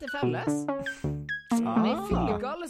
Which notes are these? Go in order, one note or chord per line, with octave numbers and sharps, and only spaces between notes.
F#6
B2
D3
C#4
G6
D2
G#6
A#3
A3
A#1
G#3